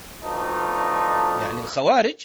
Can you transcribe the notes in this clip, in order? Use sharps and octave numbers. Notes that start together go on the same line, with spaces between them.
F2 B2 F3 A3 D4 D#4